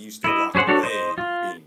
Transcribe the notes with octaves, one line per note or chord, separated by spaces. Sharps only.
E4 D#5
C#4 G#4 C5 F#5
D4 F#4 A4 C#5
C5 D#5
F4